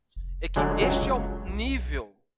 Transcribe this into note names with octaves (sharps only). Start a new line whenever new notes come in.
F1
D3 F#3 G#3
C#2 F#3
B1